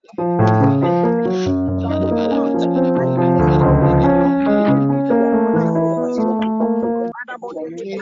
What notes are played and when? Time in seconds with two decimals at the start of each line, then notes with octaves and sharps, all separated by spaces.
0.18 F3
0.39 A2
0.60 C#3
0.82 F3
1.03 A#3
1.25 F#3
1.46 F#2
1.68 F#2
1.89 D#4
2.11 A#3
2.31 C#4
2.54 F3
2.75 C4
2.97 C3
3.17 F3
3.39 D2
3.61 C#2
3.82 F3
4.03 C#4
4.25 C#4
4.46 G#3
4.68 C#3
4.89 C#4
5.10 A#3
5.32 A3
5.53 E3
5.75 E4
5.96 B3
6.18 A3
6.39 A3
6.60 A#3
6.82 A#3